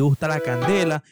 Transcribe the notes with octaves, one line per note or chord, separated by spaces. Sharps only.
E4 B4
G4 G#4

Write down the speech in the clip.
gusta la candela.